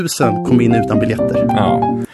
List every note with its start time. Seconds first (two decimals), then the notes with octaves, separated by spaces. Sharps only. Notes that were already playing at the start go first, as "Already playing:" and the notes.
0.23 F3 G5
0.47 C2
0.70 C2 F5
0.94 A#2 D#5
1.19 C2 D5
1.34 D5
1.42 A#2
1.49 G5
1.66 G3 F5
1.82 G#5
1.89 A#2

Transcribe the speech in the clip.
000 kom in utan biljetter. Ja.